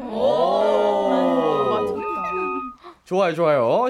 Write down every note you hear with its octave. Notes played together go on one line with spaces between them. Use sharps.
D#5
F4 A#4 E5
C4 D#5 B5
G#4 D#6
A5 D#6
F#4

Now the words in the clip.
오. 맞췄다. 좋아요, 좋아요.